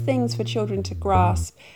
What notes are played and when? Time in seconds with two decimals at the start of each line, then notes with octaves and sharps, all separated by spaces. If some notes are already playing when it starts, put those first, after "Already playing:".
Already playing: A#2
0.77 F#2
0.96 E2
1.15 F#2
1.23 G#2
1.33 E2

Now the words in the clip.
things for children to grasp